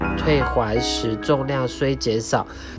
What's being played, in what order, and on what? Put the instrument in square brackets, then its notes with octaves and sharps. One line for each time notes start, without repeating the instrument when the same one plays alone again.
[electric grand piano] E2 G2 F6 D#7
F#5 C6 C#6 F6 G#6
D#4 G#4 F#5 C#7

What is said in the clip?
退还时重量虽减少。